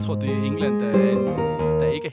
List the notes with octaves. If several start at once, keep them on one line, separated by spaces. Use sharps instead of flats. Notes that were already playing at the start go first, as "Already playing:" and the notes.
Already playing: G#2 C5
G#3
G#3
G3 C5
C5
D#2
A#4
D#2